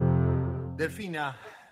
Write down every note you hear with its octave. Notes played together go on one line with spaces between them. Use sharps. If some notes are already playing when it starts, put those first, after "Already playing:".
Already playing: F2 C3